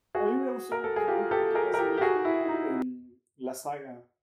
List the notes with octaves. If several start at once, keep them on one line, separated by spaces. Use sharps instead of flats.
F#4 G#4
A#4
A4
G#4
F4 G4
G4 A4
G#4 A#4
A#4
G4 A4
G4
F#4 G#4
E4
D#4